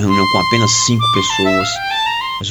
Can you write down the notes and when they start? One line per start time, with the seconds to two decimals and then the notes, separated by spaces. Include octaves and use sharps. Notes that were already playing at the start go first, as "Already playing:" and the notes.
0.09 C6
0.99 D6
1.15 C6
1.30 A5
1.45 E5
1.60 F5
1.76 G5
1.91 A5
2.06 A#5
2.21 C6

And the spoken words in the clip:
reunião com apenas cinco pessoas. Mas